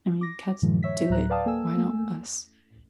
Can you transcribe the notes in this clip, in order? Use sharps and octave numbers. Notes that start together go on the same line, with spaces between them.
D6 A#6
G2 A#2 D#3 F3 G#3
C#5 E5 B6
D2 A2 F#3 E5 A#5 F#6
B4 D5 F5 G5 A5 D#6
A#3 A4 G#5 E6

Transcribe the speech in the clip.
I mean, cats do it. Why not mm-hmm. us?